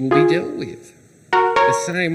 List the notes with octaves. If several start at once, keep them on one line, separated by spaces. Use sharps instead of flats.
F4 G#4
F#4 A#4
A#4 C#5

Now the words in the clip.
will be dealt with the same